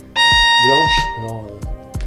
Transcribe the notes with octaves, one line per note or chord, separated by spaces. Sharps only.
A#5